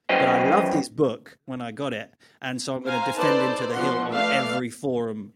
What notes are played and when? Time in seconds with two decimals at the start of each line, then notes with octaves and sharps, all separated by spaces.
0.09 F#2 F#4 B4 C5 D#5 G5
2.85 C5 F5 G#5 A#5
3.18 D#4 A4 B4 C5 D5 A5
3.73 F3 B3 D4 F#4 F#5 C6
4.10 A3 B4 D5 E5 F5